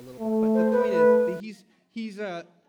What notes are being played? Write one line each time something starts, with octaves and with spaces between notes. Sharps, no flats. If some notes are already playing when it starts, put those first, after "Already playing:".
A3
C5
B4
A3 B4